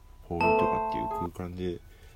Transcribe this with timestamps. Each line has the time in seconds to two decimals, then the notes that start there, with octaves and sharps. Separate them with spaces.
0.41 A3 B3 A5
0.58 C5
1.11 G#4